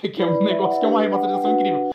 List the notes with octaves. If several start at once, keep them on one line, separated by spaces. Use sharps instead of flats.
E4 B4 D5 B5
E5
F#5
E5
D4 G4 B4
F#5
G5
D4 F#4 B4 F#5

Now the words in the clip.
Que é um negócio que é uma remasterização incrível.